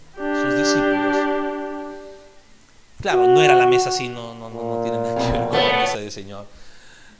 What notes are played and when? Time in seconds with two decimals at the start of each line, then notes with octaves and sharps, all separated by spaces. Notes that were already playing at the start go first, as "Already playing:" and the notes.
0.18 D4 G4
3.13 F#4
4.54 A#2
5.16 F2 B2
5.53 A3 B3 C#5 A5